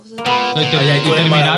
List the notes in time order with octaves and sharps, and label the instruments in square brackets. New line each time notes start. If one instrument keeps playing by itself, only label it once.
[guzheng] A#3
[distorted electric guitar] B2 [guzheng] B3
[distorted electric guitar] A#2
A#2
[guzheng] G#3